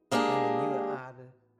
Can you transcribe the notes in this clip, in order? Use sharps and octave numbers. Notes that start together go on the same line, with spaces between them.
G#3 A#3 D4 G4 G#4